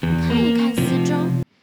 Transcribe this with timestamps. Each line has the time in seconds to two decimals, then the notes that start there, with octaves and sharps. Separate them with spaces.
0.03 E2
0.30 A#3
0.78 C3 F3